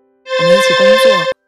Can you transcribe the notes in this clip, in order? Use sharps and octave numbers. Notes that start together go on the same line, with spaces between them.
C5 A6